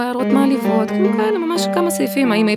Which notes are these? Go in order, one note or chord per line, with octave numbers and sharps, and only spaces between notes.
G#3
A#3
A#3
G3
G#3
A#3
G3
F3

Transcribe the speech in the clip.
הערות מעליבות, כאילו כאלה, ממש כמה סעיפים, האם אי